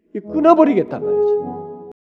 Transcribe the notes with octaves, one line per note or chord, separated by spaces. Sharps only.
E2 E3 G#3
B1 B2 G#3 B3
F#1 F#2 F#3 G#4
F#2 C#3 E3 B3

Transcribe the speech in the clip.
끊어버리겠단 말이지.